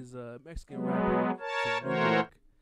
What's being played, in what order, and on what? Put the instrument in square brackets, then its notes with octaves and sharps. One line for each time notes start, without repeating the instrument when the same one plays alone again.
[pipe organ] F#3 G#3 B3
A#4 C#5 A5
E3 A3 F#4 A#4 C5 C#5